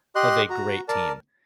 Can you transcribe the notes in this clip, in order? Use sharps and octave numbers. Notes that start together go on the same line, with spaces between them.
G4 D#5 C6 F#6
F#4 A#5
A#4 D5 A5